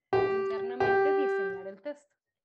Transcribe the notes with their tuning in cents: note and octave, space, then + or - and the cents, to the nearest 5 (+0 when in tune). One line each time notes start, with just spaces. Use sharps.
G4 -15
G4 -5